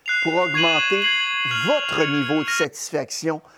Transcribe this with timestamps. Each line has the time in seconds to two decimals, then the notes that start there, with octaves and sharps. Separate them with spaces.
0.06 F#6 C7 F7
0.54 C#6 G#6 D#7 F#7
1.02 G#6 C7 F#7
1.51 F6 C7 F7
1.99 G#6 C#7 F7
2.47 F6 A#6 D#7